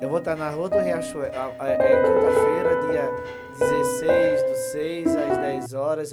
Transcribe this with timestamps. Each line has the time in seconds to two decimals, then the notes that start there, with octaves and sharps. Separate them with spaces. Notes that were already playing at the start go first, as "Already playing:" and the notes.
Already playing: D#5
0.72 D#5
1.68 D#5
1.80 C5
1.92 B4
2.04 A4
2.16 A4
2.27 B4
2.36 A4
2.65 B4
2.89 B4
3.61 B4
4.09 C5
5.05 E4
5.30 F#4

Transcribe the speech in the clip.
Eu vou estar na Rua do Riachuelo. a- a- É, quinta-feira, dia 16 do 6 às 10 horas.